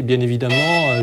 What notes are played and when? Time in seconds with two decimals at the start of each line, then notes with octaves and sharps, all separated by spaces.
0.50 E5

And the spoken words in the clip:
bien évidemment euh,